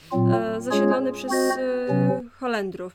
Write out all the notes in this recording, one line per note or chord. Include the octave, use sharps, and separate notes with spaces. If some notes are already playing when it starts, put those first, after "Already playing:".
A#2 F#3 C4 F4
G#3 C#4 F4 G#4 C#5
C4 F#4 C5 D#5
C3 F#3 C#4